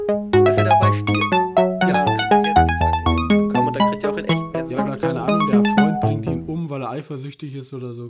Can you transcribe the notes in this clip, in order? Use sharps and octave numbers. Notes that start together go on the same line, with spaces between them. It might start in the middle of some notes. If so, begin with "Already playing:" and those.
Already playing: G#4
G#3
G#2 F#4
E5
G#2 E5
G#5
G#2 C#6
G#2 C#6
D#6
C#6
F#3 A5
F#3 E5
F#3 F#5
G#5
A2 A5
F#5
G#3 G#5
G#5
E2 F#5
G#5
E2 A5
A5
E2 C#6
D#6
G#3 C#6
B2 A5
G#3 B5
G#3
E3 C#6
E3
G#3
E3
G#3 D#6
C#6
G#3
A5
G#3 F#5
A2
E2